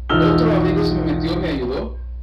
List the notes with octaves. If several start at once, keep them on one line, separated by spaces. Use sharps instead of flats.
E1 F3 D#4 E6 F6 G7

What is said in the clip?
otro amigo se me metió, me ayudó